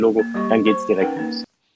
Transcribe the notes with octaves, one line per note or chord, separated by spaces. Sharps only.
A#3
G3 A#3 G4 D#5 C#6
C5 C#6
C#4 D#4 A#4 B4 F#5 G5
A#3 D#4